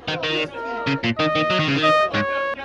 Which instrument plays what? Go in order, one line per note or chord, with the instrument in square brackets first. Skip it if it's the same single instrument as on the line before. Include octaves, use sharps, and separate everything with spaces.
[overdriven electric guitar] D#3
D#3
[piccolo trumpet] A#4
[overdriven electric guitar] C#3
A#2
[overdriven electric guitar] D#3 [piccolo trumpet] D#5
[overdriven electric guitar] D#3
F#3
D#3
C#3
D#3
[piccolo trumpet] D#5
[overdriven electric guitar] G#2 [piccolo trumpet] C#5